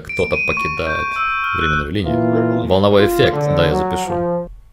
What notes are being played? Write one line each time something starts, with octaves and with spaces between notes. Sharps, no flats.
D7
D#7
C#6
G6
E6
F6
F#6
A#2 E3 A#3 F4
F4
D3
F#3
F3